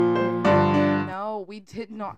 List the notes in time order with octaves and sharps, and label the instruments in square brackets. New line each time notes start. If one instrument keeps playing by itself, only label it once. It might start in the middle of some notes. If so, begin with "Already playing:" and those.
Already playing: [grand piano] A#2 F3
C5
G2 D3 F3 D5
D4